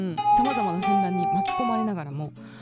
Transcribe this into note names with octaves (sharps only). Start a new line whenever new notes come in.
G#4
G4
G#4
G4
F#4